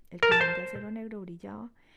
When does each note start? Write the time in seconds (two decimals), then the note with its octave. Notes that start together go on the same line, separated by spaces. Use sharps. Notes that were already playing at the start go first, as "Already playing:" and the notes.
0.23 A#4
0.32 A5
0.41 C5